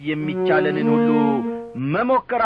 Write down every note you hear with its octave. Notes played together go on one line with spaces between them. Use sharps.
F#3
A#3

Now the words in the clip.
የሚቻለንን ሁሉ መሞከር